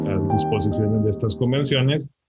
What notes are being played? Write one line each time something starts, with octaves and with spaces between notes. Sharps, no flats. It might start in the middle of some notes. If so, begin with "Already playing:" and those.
Already playing: D#2 D#3 G3 C4
G5
D#2 D#3 G3 C4 D#5
A#2 F3 G#3